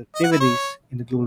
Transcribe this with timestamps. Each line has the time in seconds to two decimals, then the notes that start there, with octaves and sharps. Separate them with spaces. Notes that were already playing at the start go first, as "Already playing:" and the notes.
0.15 D#5
0.23 F#5
0.32 E4
0.40 C#5